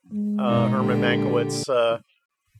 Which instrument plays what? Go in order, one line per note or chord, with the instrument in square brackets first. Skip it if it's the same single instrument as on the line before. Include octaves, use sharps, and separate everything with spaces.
[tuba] G#3
[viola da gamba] B2 D#4
A#2 D3 G4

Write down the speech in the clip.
Uh, Herman Mankiewicz uh,